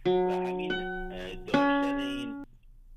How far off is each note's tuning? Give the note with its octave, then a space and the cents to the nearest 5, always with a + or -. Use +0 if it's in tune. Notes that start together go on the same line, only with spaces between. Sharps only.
F#3 -25
F#5 +30
C#4 +30